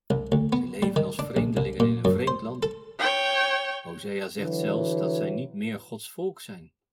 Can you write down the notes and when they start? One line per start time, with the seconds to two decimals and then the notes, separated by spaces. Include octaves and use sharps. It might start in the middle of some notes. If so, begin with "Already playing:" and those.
0.10 C2
0.32 D2
0.53 B3
0.83 G3
0.96 D#3
1.19 D4
1.37 A#1
1.57 C2
1.80 A#2
2.05 F#2
2.27 C5
2.63 A4
2.99 C#5 G5
4.38 D3 E3 F#3